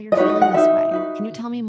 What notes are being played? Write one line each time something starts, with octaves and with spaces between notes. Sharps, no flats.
D#5
D#4 F#4 B4 C#5
D#5
F#5
D#4 F#4 B4 E5
D#4 F#4 B4